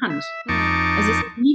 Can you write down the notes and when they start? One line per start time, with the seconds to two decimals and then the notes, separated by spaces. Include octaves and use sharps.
0.10 E5
0.49 F2 D#4 A5 C#6 D6